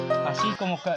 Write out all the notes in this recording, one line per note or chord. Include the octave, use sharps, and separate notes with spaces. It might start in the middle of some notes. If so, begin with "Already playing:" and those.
Already playing: C3 F3 C5
D#5
C#6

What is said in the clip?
así como